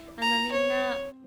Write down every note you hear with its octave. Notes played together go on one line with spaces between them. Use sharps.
A#5
C#5